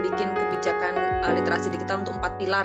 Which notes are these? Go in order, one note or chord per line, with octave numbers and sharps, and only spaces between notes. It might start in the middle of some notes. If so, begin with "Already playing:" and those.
Already playing: F#3 F4 G#4 A#4
F#4
G#4
G#4
F#4
F#3 B3 D4 G#4 B4